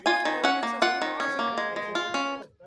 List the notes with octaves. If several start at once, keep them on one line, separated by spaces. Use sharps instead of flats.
F4 G#5
D#3
C#4 F#5
A#3
F4 F#5
D#3
C#4
A#3
G#3
G#3
F4
C#4